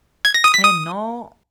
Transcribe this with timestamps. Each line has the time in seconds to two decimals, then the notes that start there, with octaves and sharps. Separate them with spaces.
0.25 G#6
0.34 A#6
0.44 D#6
0.54 B6
0.64 D#6